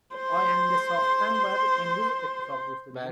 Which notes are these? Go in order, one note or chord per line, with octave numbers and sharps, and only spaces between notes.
C5 C6